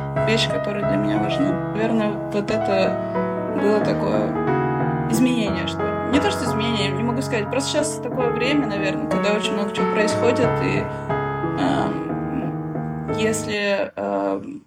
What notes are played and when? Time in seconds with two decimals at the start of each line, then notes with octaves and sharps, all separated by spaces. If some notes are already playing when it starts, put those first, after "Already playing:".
Already playing: C#2
0.16 C#2 E5
0.49 C#2 D#5
0.82 C#2 E5
1.15 E3 F#5
1.23 E5
1.31 D#5
1.39 E5
1.49 E3
1.82 E3 D#5
2.15 G#3
2.48 A2 E5
2.61 F#5
2.71 E5
2.81 F#3 D#5
3.15 F#3 B4
3.37 D#4
3.48 A3
3.58 C#4
3.81 D#2 D#4
4.14 D#2 E4
4.35 G#4
4.47 C#3 F#4
4.80 D#2
5.13 E3
5.47 F#2
5.79 G#3 G#4
6.13 F#2 B4
6.46 C#3 G#4
6.79 C#3
7.12 G#3
7.45 C#3
7.78 A3 D#4
8.12 D#2
8.20 G#4
8.28 A4
8.45 D#3
8.78 D#3
9.11 F#3 C#5
9.44 A3
9.78 F#3 A4
9.99 D#4
10.10 G#2
10.22 A4
10.43 C#2 A4
10.77 C#2
11.09 C#2 G#4
11.43 E3
11.76 D#3 G#4
12.09 D#2
12.42 D#2
12.75 D#2
13.08 G#2 A4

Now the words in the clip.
вещи, которые для меня важны. Наверное, вот это было такое изменение, что ли. Не то, что изменение, не могу сказать. Просто сейчас такое время, наверное, когда очень много чего происходит, и э, если э,